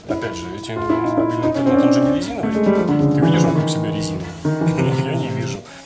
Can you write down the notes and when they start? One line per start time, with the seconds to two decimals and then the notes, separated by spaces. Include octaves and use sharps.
0.10 E4
0.76 F4
0.90 E4
1.04 D#4
1.17 E4
1.43 D#4
1.55 C#4
1.66 C4
1.72 C#4
1.77 D4
2.43 A3
2.55 G#3
2.66 G3
2.78 F3
2.88 D3
3.00 C#3
3.22 E3
3.33 F3
3.44 E3
3.55 D#3
4.45 D#3
4.61 E3
4.78 C3